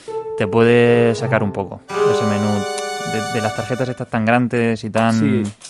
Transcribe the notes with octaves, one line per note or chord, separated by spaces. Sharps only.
A4
E3 G#3 A#4
C3 A4
G3 G#3 D5 F#5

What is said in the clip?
te puede sacar un poco ese menú de, de las tarjetas estas tan grandes y tan, Sí.